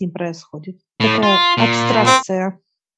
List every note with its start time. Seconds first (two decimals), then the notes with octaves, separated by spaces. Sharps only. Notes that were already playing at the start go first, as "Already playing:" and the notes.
1.00 A2
1.23 F4
1.58 A#2
2.07 C4